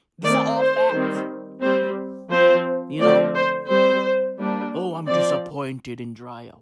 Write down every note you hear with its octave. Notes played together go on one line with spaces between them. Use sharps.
D#3 A3 C4 D5
C5
D#3 G3 C4
G3 C4 C5
F3 C4 C5
D3 F3 A3 C4 D5
C5
G3 C4 C5
G3 A#3 D4
F3 C4 D5